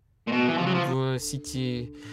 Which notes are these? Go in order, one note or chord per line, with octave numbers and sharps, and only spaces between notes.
A#2
B2
E3
F3
F#3
F3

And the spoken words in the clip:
в Сити,